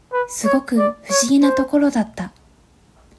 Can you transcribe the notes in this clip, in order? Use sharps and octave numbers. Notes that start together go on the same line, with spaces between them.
B4
C#5
D5
C#5
C5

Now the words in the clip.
すごく不思議なところだった。